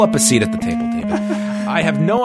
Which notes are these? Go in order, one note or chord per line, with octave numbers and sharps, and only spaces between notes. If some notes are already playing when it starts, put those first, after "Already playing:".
Already playing: A3
A#3
G#3
G#3